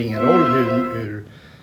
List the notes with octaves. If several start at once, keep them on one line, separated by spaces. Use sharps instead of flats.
B3 F4 C5 E5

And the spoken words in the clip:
ingen roll hur, hur,